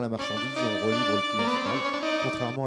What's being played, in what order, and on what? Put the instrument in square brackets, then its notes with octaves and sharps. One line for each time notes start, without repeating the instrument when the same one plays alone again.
[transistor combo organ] C#4 [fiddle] D5
[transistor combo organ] D4
[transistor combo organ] D#4 [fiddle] D5
[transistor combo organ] D4
A#3
B3
C4
[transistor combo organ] C#4 [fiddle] C#5
[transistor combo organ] C4
C#4
D4
[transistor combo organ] D#4 [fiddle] D5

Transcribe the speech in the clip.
la marchandise et on relivre le client final, contrairement